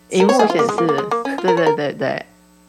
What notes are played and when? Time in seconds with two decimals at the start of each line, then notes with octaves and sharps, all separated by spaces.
0.20 A#4
0.29 C#5
0.39 G#4
0.50 F4
0.59 A#3
0.69 G#3
0.78 A#3
0.89 A#3
0.98 G#3
1.11 A#3
1.25 C#4
1.38 F4
1.48 A#4
1.57 C#5
1.66 A#4